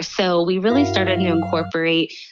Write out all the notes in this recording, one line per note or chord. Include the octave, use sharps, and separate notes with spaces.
G2 E4 F#4 A#4 F5
F#3 F5